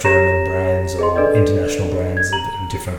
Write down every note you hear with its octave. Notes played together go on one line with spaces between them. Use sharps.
G4 C#5 A#5 A#6 E7
G#4 D#5 C6
D4 A4 B4 D5 D#5
G#6
A#5 F#7